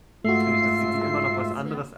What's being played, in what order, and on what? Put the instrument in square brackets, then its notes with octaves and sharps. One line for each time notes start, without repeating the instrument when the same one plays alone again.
[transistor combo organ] G#2 E5 [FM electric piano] A3 F#4 [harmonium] F4 [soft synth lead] C7